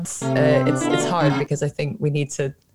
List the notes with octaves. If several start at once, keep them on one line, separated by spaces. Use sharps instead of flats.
C3 A3
A3
C4
D4
B2 D3 E4
F4
A3
D3
C3